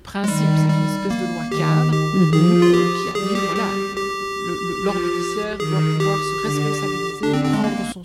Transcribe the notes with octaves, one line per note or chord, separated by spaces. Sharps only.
G#3
D#3 G3
G3
A#3
D#3 G4
G4
F3 G#4
F4
G4
G3 G#4
G4
G4
G4
F3
D#3 G#4
G4
D3
D3 D4
C4
C4
G#3
A#3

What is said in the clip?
principe, c'est une espèce de loi cadre mhm. euh, qui a dit, voilà, euh, l'ordre judiciaire doit pouvoir se responsabiliser, prendre son